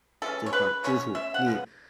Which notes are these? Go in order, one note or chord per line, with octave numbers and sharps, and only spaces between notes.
E3 G#3 C#4 A4
C#5
B4
B2 A3 C#4 C#5
E5
F#5
C#3 G#3 B3